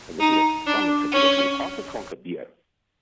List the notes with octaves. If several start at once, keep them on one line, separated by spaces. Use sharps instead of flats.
D#4
D4
C#4